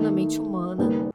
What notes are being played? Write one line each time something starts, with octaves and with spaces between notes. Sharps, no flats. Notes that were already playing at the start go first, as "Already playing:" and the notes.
Already playing: D#2 D#3 A3 D#4
F#1 F#2 D#3 G3 B3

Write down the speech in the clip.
da mente humana,